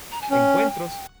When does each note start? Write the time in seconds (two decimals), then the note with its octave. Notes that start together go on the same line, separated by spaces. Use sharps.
0.11 A#5
0.21 G#5
0.30 C#4 G5